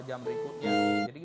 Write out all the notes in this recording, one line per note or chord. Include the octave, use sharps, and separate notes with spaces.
E3 A4
G#2 A#4 F5